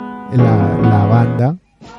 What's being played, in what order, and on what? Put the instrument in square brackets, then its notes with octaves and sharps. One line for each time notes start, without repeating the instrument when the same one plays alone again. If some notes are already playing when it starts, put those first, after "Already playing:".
Already playing: [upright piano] G#3 B3
[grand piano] E1 E2 E3 G#3 [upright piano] C#4
[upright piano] B3
C#4
B3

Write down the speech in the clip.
la, la banda